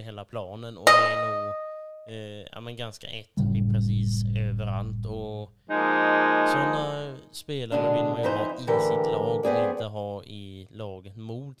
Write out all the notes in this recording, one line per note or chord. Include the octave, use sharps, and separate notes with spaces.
D#5
F#1 A2 C#3 G3
F3 G#3 A#3 D#4
B2 D3 G#3 D4
F2 E3 D#4 E4 C5
A2 D3 E3 G4 A#4
B3 C4 G#4 D5